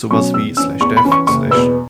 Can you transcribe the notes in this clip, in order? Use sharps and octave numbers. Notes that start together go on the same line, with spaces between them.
B2 F#3 C#4 C#6
E2 E6
E3 C#4 E6
E2 C#6
B5
E3 C#4
C#6
F#1 C#6
E2 B2 B3 E6